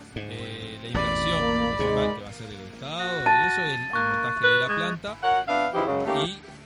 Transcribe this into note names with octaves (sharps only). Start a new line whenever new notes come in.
G#2
A1 E2 B2 D5 B5
A#3
D#2 G#2 C3 G#3
F#4
A5 A6 D#7
A#3 C#6 F#6
B4
G#3
F#4 A#4 C#5 F#5
B3 D4 D5 E5 F5
C#3 E3 F3 D#4 E4 G4
F#2 C#3 G#3
D#3 A3 A#3 C#4 G4